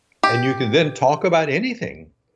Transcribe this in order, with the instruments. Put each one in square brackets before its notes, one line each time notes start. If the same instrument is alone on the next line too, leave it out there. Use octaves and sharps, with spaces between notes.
[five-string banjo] G4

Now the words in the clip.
And you can then talk about anything.